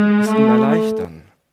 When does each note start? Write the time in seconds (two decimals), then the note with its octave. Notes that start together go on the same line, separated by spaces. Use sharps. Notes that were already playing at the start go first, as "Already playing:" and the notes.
Already playing: G#3
0.27 A3